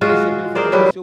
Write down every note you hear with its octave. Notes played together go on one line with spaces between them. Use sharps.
G#3 F4 F#4
G#4 A#4 C5 D5
F#3 G3 E4 B4